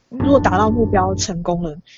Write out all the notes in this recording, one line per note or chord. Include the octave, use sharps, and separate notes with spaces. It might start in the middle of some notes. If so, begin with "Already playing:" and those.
A1 F#2 D4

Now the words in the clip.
如果达到目标成功了，